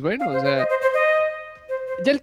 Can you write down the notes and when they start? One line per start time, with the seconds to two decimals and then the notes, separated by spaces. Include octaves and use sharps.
0.20 F5
0.33 C5
0.44 C5
0.58 D#5
0.70 C5
0.82 C5
0.94 D#5
1.69 C5
1.87 C5